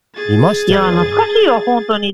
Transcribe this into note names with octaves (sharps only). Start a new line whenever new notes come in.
G#4 A6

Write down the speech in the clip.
見ましたよいや、懐かしいよ、本当に。